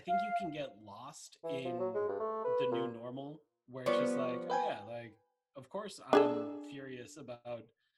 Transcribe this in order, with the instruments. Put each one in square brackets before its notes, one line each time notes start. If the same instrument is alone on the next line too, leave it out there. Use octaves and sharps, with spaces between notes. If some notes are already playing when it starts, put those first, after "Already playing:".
[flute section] F5
[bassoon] E3
F3
F#3
G#3
G2
A3
B4
A#2
[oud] F3 G3 B3 [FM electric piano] C#5 D5 C#6
[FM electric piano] B4 G5 G#5
[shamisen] D4 G#4 A4